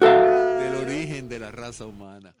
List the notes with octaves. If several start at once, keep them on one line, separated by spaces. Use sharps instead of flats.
F#4 A4 E5 F5